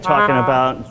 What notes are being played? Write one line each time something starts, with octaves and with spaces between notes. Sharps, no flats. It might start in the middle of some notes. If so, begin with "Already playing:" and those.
F#3
G#3
F#3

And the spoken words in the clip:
talking about